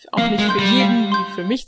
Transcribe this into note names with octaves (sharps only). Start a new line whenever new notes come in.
A#3 F5
G#3
C6 G6
G3
F5
C6 G6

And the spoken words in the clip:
auch nicht für jeden, wie für mich